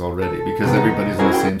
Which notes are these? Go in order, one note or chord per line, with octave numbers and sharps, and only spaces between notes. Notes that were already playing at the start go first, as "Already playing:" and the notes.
A4
C3 D#3 B3
D#4
C#4 E4 F#4 G#4 A#4 C5
G5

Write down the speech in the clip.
already because everybody's in the same